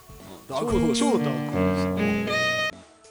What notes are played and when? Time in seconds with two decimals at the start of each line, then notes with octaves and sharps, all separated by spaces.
0.69 A#3
1.17 D3
1.53 F#2
1.98 G#3
2.31 D#5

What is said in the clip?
超、ダークホース。超ダークホース。あのー